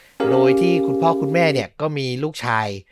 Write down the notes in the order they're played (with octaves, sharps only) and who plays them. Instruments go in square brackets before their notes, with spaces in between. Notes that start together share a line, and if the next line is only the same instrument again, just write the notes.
[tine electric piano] C#4 G4 G#4 A#4 F5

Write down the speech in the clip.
โดยที่คุณพ่อคุณแม่เนี่ยก็มีลูกชาย